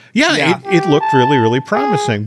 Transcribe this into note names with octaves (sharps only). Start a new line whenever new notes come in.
G4
A5
G#4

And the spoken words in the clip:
Yeah, Yeah. It, it looked really, really promising.